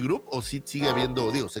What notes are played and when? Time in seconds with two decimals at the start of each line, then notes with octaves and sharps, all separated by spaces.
0.81 C#3 F3 A3 F#4 A#4 D5
1.15 F#2 A2 A#5